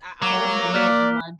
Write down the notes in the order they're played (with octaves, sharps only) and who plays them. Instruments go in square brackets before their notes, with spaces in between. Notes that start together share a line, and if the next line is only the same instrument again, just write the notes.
[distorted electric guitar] F#3 [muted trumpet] A#3 [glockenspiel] D6 F7 G7
[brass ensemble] A#3 [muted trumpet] D5 [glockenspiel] F6 F#6 B6